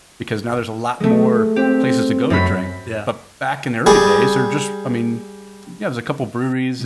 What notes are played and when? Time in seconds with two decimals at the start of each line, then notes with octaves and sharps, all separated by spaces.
1.00 G#3 A3
1.56 C4 G4
2.30 F#2 B5
3.86 G3 G#4